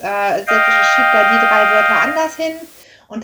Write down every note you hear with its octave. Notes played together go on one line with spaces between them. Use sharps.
D#5 F5 G5